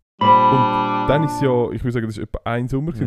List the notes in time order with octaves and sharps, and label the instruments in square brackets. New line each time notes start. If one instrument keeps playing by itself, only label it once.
[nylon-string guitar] A#2 C5 [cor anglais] G3 [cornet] D4 [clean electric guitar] B5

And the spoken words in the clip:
Und dann ist ja, ich würde sagen, das ist etwa ein Sommer Ja.